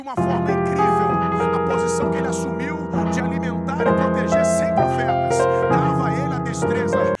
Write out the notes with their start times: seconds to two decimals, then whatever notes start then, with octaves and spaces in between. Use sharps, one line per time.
0.17 F2 C3 E3 G#3 F4
0.48 G4
0.78 G#4
1.09 F2 E3 G3 G#4
1.32 G#4
1.40 A#4
1.70 A#4
2.02 F2 E3 G3
2.93 F2 E3 G#3
3.80 A#4
3.86 F2 E3 G#3 C5
4.32 E5
4.77 F2 C3 F3 G5
5.08 F5
5.31 A#4
5.40 C5
5.62 A#4
5.70 F2 C#3 E3 G#4
6.62 G2 F3 G#3 A#4
6.93 C5
7.00 C#5